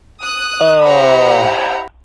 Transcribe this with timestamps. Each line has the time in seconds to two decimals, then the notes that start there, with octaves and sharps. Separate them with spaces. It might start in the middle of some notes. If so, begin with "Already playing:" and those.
0.22 D#6 F#6
0.83 E4 G4 C5 F#5 A#5 B5